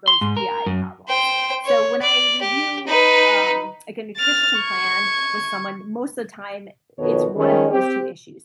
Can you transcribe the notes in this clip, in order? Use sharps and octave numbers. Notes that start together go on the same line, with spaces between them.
C6
G#2
A#4
F#2
C5 G5
C#5
D5
G4
D#4 B4
F6 A6
C#6 G#6
F2 B2 D#3 A4 C#5
D#3 F3 G3 G#3 C#4
C4 G4